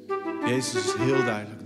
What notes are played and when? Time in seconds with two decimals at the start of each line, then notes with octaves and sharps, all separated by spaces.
0.09 G4
0.25 E4
0.41 D4
0.74 F#4
0.87 G4
0.98 E4
1.11 F#4